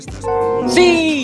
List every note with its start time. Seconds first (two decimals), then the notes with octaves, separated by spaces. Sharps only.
0.24 A#4 C5 F#5 A5
0.62 C#2 C3 A#3 B3 F#4